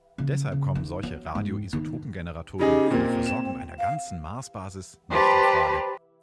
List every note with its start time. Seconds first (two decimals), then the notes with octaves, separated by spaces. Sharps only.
0.18 C#3
0.52 C#3
0.75 D#4
1.03 F#3
1.35 G#2
1.73 D#3
2.59 C#3 D#4 G4 G#4
2.90 A#2 A#3 C4
3.26 E7
3.79 F5
5.11 G4 B4 C5 D5 A5 A#5